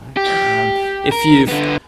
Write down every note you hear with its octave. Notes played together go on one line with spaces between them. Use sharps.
G4
A#4
D3 B3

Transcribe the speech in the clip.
Um, if you've